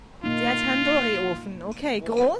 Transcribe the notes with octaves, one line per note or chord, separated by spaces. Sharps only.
B2 A#3 D#4 F4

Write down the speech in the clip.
Der Tandoori-Ofen, okay, groß.